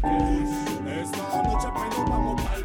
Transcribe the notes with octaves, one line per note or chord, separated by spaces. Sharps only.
G1 G2 D#3 F#3 G5 A5
G#1 F#2 D3 G3
F2 C#3 F#3 F#5 G#5
B5 C#6
A#5 C6
B1 B2 G3 A5 B5
G#5 A#5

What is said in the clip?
que Esta noche pues nos vamos pa'l